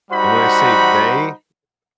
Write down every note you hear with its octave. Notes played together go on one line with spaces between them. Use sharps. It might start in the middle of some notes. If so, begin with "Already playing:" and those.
G3 D#4 F#4 C5 F#5 B5